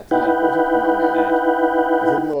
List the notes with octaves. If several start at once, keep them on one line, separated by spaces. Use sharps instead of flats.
D#4 E4 B4 F#5 G5